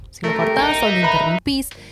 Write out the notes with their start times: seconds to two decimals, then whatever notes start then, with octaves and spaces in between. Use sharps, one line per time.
0.24 A3 A#4
0.39 G4
0.59 D#4
0.86 E5
1.02 B4 A#5 B5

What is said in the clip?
Si lo cortás o lo interrumpís,